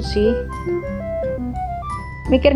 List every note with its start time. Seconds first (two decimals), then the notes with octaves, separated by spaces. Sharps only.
0.24 B4
0.49 C6
0.66 F4
0.83 C#5
1.00 E5
1.23 C5
1.38 B3
1.53 F#5
1.67 F5
1.82 D6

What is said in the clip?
sih mikir